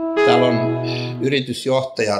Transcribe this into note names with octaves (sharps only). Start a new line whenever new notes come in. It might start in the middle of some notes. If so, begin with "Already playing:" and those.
Already playing: E4
G#4
B2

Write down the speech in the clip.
täällä on yritysjohtaja,